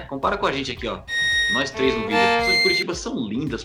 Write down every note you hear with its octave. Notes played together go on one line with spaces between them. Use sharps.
A#6
A3
A#3 A5
C7